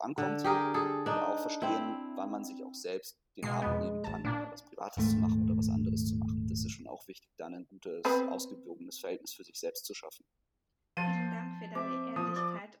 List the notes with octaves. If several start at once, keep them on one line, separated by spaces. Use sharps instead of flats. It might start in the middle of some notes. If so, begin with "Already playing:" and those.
D3
G4 G#4 A#4
G#4 A4
D4 D#4
C4 E4
B2 G#3 C7
F2 B2 B3
A1 A5
A#2 A#3 D4
D#1 G#2 A3
B3 C4 B4
F3 C5 A5 D#7
C4 E5 D6
F3 D#6
D5